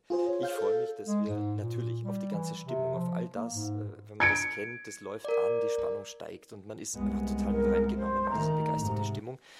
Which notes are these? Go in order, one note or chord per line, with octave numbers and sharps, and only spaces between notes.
F4 G#4 C5
C#5
F5 G6
A4
G#3
G#2
A#2
G3
E3
C3
F3
A#3
G#2
G#6 C#7 D7
A#4 D5
C2 G#3 B3
A#4
C5
D#3 A3 A#5
G#2 C3